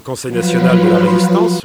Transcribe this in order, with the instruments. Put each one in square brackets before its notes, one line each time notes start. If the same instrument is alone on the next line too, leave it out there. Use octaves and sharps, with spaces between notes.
[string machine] F3 F#3 F4 B4